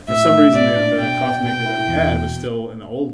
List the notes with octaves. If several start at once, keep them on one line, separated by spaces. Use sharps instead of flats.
A2 E5
A3
A2 D5
D4
B2 G5
B3
B2 G5
E4
E2
B2